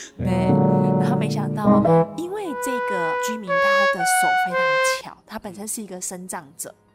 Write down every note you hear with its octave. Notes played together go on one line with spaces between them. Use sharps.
E1 F#3
A#2 D3 G#3
C2 G#2 G#3
E3 E5
B4
C#5
F#5
C5